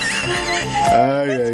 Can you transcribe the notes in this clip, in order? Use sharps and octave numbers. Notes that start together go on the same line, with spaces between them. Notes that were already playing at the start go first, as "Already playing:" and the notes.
F4
F4
A4
G#5
F5